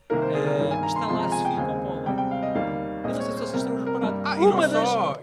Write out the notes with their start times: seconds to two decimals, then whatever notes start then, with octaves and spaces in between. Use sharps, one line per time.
0.10 C2 C3 D#3 A#3 A#4
0.22 C5
0.34 G#4
0.46 A#4
0.59 G2 D#3 A#3
0.71 G#5
0.83 A#5
0.96 C6
1.08 C#2 C3 F3 G#3 C6
1.20 A#5
1.32 G#5
1.45 G5
1.57 D#2 C#3 G#3 C4 G#5
2.06 C#2 C3 G3 C4 G5
2.18 G5
2.31 F5
2.43 D#5
2.55 D#2 D#3 G3 A#3 F5
3.04 C2 A#2 G#3 C4 D#5
3.20 C#5
3.37 C5
3.53 C2 C3 G3 C4 A#4
3.86 A#4
4.02 G2 G3 A#3 A#4
4.52 C2 C3 G3 C4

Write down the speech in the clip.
eh, está lá a Sofia Coppola. Eu não sei se vocês têm reparado. Ah, uma, não das, só.